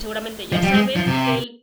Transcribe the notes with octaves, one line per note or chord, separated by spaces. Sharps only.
F3
G3
G#3
F3
C3